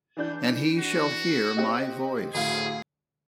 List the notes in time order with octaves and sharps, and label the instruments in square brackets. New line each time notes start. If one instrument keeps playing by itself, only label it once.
[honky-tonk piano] E3 D4 G6
[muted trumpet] F#4
[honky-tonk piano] C4 G4 D#5
[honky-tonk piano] D2 A2 F5 [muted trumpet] G#4